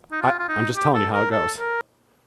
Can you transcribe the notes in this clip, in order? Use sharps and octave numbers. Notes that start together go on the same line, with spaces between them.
D#4
F4
F4
D#4
G4
A4
A#4
A4
A#4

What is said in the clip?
I, I'm just telling you how it goes.